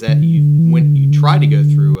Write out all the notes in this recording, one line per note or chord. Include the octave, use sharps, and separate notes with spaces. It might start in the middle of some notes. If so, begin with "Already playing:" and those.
D3
E3
D3
E3
D3
C#3
D3